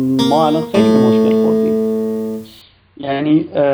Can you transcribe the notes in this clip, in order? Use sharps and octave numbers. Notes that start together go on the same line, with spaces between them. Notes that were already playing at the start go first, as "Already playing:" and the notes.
A#3
A2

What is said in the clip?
ما الان خیلی به مشکل خوردیم. یعنی